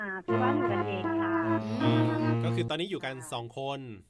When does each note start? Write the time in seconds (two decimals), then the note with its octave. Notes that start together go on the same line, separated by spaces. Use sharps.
0.28 A2 F4
0.66 G#2
1.04 E4
1.43 A2
1.80 A#2 D#4
2.19 A#2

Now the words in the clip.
ซื้อบ้านอยู่กันเองค่ะก็คือตอนนี้อยู่กันสองคน